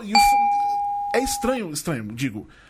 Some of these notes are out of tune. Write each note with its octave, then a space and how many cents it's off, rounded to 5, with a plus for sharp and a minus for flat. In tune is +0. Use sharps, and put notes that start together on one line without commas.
G#5 -35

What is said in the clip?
e é estranho, estranho, digo.